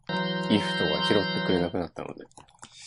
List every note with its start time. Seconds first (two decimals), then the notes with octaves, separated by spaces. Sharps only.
0.09 E3 F#3 A#5 C6 G6